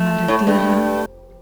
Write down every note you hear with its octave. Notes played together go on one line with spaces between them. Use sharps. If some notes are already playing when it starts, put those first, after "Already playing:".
Already playing: A3
A2
G2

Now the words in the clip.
Madre Tierra